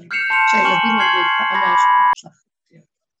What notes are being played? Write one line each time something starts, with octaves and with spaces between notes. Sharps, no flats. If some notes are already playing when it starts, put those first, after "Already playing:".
F6 G6 C7 C#7 E7 F7
A5 C6 C#7 E7 F7
G#5 C#6 F6 F#7
C6 C#6 F6 G#6 C7 F#7
B5 D6 G#6 A#6
B5